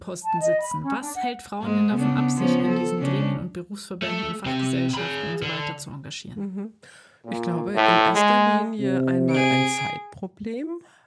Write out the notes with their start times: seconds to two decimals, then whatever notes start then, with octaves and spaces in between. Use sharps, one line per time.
0.23 A5
0.40 D#5
0.61 B5
0.82 C#4
1.00 D4
1.14 F#5
1.61 G#2 G#3
1.95 C#3 B3 D4
2.36 F3 B3 C#4
2.68 A4
3.00 C#3 C#4 D4
4.02 A3
4.46 C3 G4
4.94 G#4 B5
5.42 D3
7.26 A#2
7.75 A2
8.15 G#3
8.80 C3
9.31 G#4 D7